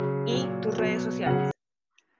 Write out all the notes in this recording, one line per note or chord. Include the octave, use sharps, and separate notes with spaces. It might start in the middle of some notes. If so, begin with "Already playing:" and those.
Already playing: C#3 F#3
A#2 F#3
B2 F#3
C#3 F#3 F#5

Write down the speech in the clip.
Y tus redes sociales.